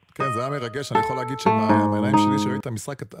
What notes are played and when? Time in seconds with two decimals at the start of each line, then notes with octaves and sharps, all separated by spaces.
0.20 D#5
0.95 A4
1.46 A3
1.69 G#2
2.13 D#4